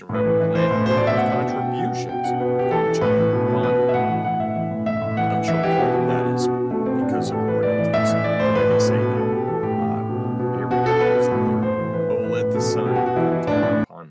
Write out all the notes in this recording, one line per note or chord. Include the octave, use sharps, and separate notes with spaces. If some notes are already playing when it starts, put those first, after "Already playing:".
A2
B4
E3
E3
E3 C5
A2
B2 C5
D5
B2
E5
B2 F#5
B2
B2 G5
B2
B2 F#5
B2
B2 G5
B2 F#5
B2 B4
B2 G4
E3 A4
E3
A2 B4
E3
B2
B2
B2 B4
B2
E5
A2 F#5
E3
E3 F#5
A2 E5
E3
A2
A2 E5
A2
E3 F#5
E3
E3 E5
E3 G4
B2 F#4
B2
B2 F#4
B2
B2
B2
B2 A3
B2 C4
A2 D4
F#4
E3
G4
A2 A4
E3 B4
A2 D5
E3 D5
A2 E5
E3
E3 D5
A2 C5
A2 B4
A2
B2
B2
B2 A4
B2 G4
E3 A4
A2 G4
A2
A2
B2
B2
B2
B2
B2 F#4
B2 A4
B2 B4
B2
A2
A2
A2 C5
E3
E3 B4
A2
E3 B4
A2
B2 A4
B2
B2 G4
F#4
B2
F#4
E3 E4
E3
A2 D4
A2 D4